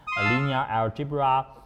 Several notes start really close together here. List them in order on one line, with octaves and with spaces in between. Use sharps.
D#6 C6 F5 E6 A5